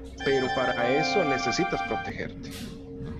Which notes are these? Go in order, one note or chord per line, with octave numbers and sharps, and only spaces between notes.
D3 C4 G5 G6 A6
F5 D6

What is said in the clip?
Pero para eso necesitas protegerte.